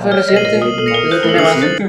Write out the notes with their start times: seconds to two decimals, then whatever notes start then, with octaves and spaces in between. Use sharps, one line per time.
0.11 C#5 F6
0.29 D#5
0.36 C7 D#7 F#7
0.45 D#5
0.62 A#4 D#6
0.78 A4
0.86 A#6 C#7 F7
0.94 A#4
1.11 C5 F#6
1.23 A#4
1.29 A4
1.36 C7 F#7
1.45 A#4
1.62 C5 A6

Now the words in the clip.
fue reciente. Fue reciente,